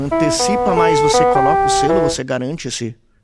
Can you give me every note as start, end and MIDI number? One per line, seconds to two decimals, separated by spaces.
0.11 0.34 64
0.39 0.73 59
0.76 1.10 69
1.13 1.33 59
1.35 1.85 67
1.89 2.09 52